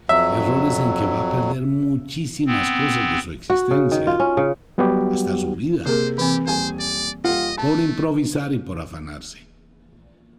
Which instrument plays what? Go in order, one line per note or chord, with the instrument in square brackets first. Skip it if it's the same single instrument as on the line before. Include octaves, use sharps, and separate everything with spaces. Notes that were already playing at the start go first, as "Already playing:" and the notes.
[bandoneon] F2 F#3 [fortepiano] E5
[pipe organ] B3 C4
[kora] F#4
C#3
D#3
F4
C#4
C#3
[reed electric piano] F#3 G3 B3 F#4 G4
[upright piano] C3 [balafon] A#3 G#4 A#4 [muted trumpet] C5
[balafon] E3 C4 [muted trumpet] G4
[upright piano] D#1 G#5 [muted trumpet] C5
[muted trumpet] D5
[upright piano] D#1 F4 F#5 [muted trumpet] D#5
[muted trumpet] A3 [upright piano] A5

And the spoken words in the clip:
errores en que va a perder muchísimas cosas de su existencia, hasta su vida, por improvisar y por afanarse.